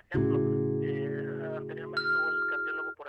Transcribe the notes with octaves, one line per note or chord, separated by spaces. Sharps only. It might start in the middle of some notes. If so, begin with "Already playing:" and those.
A2 C#3 E4 F#4 G#4
F6